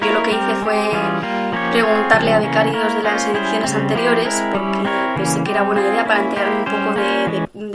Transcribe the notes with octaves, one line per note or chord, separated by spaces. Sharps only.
A#3 E4 A#4 C#5
G3 C4 G4 A#4
G#3 C4 G4
E3 G3 C#4 F4 G#4
G3 A#3 F4
F3 A#3 C#4 G4 C#5
C4 F4 G#4 C#5
C#3 F3 G#3 C4
C#3 E3 A#3 C#4
A#3 E4 A#4 C#5
A#3 C#4 F4 C5
G3 C#4 E4 G#4 C5
C#3 G3 C4
F3 A#3 E4 G4 C5
G#3 C4 E4 A#4
G3 C#4 E4
C4 E4 A#4 C#5
C#3 E3 A#3 C#4
G3 C4 G4
C4 F4 G#4
A#3 C#4 E4
A#3 E4 G4 C5
G3 C#4 G4 C5
A#3 C#4 F4 C5
E3 G#3 C#4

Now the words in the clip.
Yo lo que hice fue preguntarle a becarios de las ediciones anteriores porque pensé que era buena idea para enterarme un poco de,